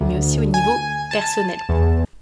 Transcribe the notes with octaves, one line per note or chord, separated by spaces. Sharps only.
D2
G#5
A5
E2